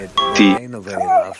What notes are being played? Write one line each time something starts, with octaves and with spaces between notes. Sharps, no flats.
C4 E4 G4 C#6